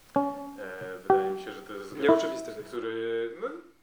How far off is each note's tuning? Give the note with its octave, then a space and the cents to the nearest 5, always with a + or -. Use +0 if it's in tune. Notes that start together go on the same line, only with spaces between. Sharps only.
C#4 +25
G4 -40
E4 -10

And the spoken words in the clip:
E, wydaje mi się, że to jest gość, Nieoczywisty wybór. który, no,